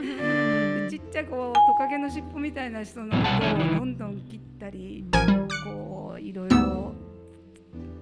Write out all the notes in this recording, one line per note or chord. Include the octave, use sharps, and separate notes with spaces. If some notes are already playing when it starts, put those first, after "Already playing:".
D3 D5
G#5
A2 E3 F#3 B3 C4
B2 G3 F#5 A5
E3 G#3 A3 C#4 D4
D#3 E3
A1 F3 A#4 G#5 G#6
G3
D6 F#6 C#7
D2 G#2 B3 E6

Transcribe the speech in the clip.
でちっちゃいこうトカゲの尻尾みたいな人のことをどんどん切ったり、こういろいろ